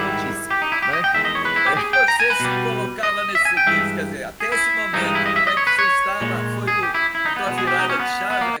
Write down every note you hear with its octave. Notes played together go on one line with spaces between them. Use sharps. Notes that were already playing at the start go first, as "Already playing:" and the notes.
Already playing: G#2 D#3 G3 E4
G4
D#4
E4
G4
D#5
G5
E2 D#3 G#3 E5
D#5
C#5
B4
E4
G4
G#4
G5
A#5
G#5
B4
B2 G3
D#5
E5
G#5
G5
G2 E3 G#3 E5
G#4
E4
G2 E3 G#3 D#4
D#4
E4
D#5
E5
D#5
C#5
B4
C#5
A#2 G#3
G#4
G4
E4
E4
D#4
B3
B2 G#3 B3
G#4
G4
D#4
C#4
B3
B3
A#3